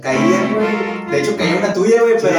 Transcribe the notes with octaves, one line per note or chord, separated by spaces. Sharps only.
A3 C4 C#4 E4
F#3 G#3 F4 A4 A#4
F4
F3 G3 D#4 E4